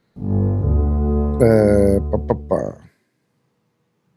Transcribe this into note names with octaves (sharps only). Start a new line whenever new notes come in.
G1
D2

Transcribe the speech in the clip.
É, pá, pá, pá.